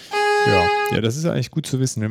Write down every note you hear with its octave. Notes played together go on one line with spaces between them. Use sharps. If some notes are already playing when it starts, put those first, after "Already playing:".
G#4